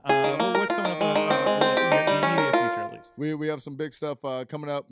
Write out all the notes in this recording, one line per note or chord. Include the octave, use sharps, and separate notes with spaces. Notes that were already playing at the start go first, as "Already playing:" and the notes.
G#4
D#3
A#3
A#4
F4
D#3
G#3
D#3
C4
G#3
C4
G4
D#4
G3
C#4
A#4
F4